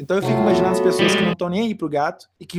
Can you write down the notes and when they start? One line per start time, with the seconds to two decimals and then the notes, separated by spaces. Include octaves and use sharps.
0.22 C3 F#3 A3 F4
0.35 D#2 A2
0.50 B3 F#4 A4
0.99 G3 G#3